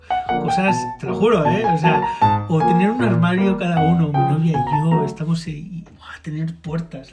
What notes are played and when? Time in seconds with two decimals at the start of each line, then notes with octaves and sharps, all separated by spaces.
0.10 F#5
0.29 D3 F3 A#3 F#5
0.48 G5
0.68 B2 A5
1.06 F#3 A#3
1.45 B2 A5
1.64 G#5
1.83 F#3 A#3 A5
1.94 A5
2.02 A#5
2.22 G#2 A5
2.60 F3 A#3 G#5
2.99 A#2
3.38 G3 A#3
3.76 F2 F#5
4.14 C#3 F3 G5
4.54 B2 G#5
4.67 A#5
4.72 A5
4.91 F#3 A3 A#5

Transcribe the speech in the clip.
cosas, te lo juro, ¿eh? O sea, o tener un armario cada uno, mi novia y yo, estamos ahí, a tener puertas.